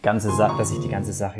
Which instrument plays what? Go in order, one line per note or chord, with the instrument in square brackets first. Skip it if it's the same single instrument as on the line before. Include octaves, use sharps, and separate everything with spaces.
[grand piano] C#2 C3 D#3 [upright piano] G#5 C6
[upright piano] A#5 C#6
[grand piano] F1 F2 C#3 F3 A#3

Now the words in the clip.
ganze Sa dass ich die ganze Sache